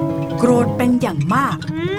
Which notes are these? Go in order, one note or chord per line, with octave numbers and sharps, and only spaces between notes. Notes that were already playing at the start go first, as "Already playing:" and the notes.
Already playing: C#4 E4
E3
E3
G#2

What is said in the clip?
โกรธเป็นอย่างมาก อื